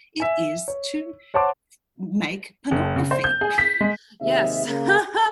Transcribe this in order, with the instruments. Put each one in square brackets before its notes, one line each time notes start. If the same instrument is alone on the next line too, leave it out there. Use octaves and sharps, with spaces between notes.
[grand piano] E5 G#5
C#5
C5 C#5 F#5 A5 C6 D6
[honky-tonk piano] F#1
C#3
C5
G6
G#4
B6
G#3
[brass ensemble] D#2 C3 G#3 E5
C#3 A#3